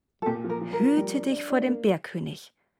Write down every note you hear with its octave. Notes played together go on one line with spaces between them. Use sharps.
A4
A#2 G4
F3
A#4
F3
A#4
F3
G3
D4
D4
D4
A#3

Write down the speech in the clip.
Hüte dich vor dem Bergkönig,